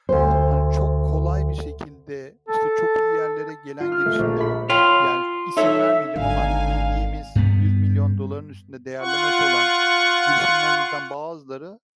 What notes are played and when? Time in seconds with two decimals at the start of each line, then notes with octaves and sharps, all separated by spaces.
0.09 D2 C5
2.48 A4
3.80 F4
3.92 F6
4.06 A3
4.19 A#1
4.41 B5
4.70 F4 C#5 G5 B5
5.57 D#4 A4 C#5 E5
6.16 G#1 D3 D#4 F5 G#5
7.36 G2 B3
9.00 F4 F#5 C#6